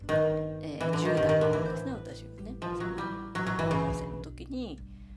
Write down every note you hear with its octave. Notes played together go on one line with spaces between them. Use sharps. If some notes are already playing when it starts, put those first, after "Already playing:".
D#3
E3
D3
D#3
D#3
D#3
D3
E3
F3
F#3
G3
F#3
F#3
E3
C#3